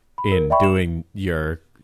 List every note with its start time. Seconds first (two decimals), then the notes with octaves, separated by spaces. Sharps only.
0.18 B5
0.32 A#4
0.50 D5 E5 G5 B5 C#6
0.64 E7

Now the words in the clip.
in doing your